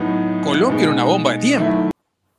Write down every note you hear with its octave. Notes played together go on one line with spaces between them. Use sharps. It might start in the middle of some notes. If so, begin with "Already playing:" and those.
Already playing: A2 F#3 B3 D#4
B2 G#3 D#4
D#3 F#3 A3 E4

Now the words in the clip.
Colombia era una bomba de tiempo.